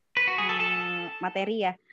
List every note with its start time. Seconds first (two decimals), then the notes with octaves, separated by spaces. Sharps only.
0.17 B4
0.27 F#4
0.38 G#4
0.49 A4
0.60 A4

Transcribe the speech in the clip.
uh, materi ya.